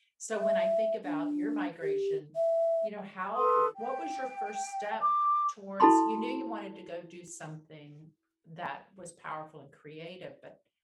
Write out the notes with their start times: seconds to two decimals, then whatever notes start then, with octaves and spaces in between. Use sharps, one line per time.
0.41 E5
1.04 D4
1.82 G4
2.36 E5
3.33 A4 B4 C6 D#6
3.76 G5
5.02 D6
5.80 E4 F#4 A4 A5 B5 C6